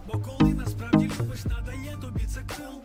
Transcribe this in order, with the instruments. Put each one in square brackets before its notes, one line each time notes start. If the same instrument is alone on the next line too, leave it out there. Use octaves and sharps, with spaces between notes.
[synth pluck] G#2
D#3 G#3 C4 D#4
G#2
D#3 G#3 C4 D#4
A#2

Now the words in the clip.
Бо коли насправді любиш, надає тобі це крил.